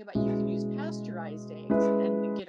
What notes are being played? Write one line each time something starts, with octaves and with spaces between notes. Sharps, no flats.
B2 G#3 C#4 E4
G#3 C#4 E4 B4